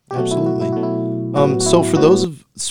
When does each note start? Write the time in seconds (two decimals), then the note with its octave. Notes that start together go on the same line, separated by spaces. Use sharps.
0.11 G4
0.16 B2 F#3 A3 F#4
0.31 E4
0.46 F#4
0.61 E4
0.72 B2 F#3 A3 F#4
0.83 E4
1.36 A2 F#3 B3 F#4
1.60 F#4
1.66 E4
1.96 A2 F#3 B3 F#4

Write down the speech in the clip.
Absolutely. Um, so for those of